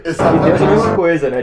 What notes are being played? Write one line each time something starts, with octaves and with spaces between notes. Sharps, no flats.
B1 F#2 C#3 F#3 G3 G4
D2 G#2 D3 D#3
G1 A3 F4